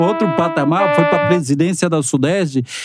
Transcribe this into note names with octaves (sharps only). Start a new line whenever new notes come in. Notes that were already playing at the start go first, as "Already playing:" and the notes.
Already playing: E4
D4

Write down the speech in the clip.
outro patamar, foi para a presidência da Sudeste,